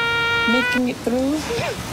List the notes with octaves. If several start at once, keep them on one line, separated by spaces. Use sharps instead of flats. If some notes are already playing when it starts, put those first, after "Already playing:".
Already playing: A#4
B4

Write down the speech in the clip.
Making it through?